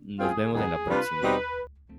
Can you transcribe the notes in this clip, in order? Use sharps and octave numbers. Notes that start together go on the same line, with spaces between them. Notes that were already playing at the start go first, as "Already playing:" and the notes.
F3 G#3 C4 F4 G#4
C3 D#3 G3 B3 D#4 G#4
C3 G3 D4 F4 B4
B2 G3 C4 D#4